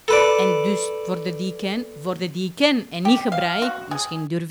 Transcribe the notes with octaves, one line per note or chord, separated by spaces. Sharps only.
A4 B4 D5
G4
F5
F#4
G#4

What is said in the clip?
en dus woorden die ik ken, woorden die ik ken en niet gebruik, misschien durf